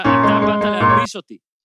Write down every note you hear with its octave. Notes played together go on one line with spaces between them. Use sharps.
A#2 C#4
G#3
G#3
G#3
A#2
C#5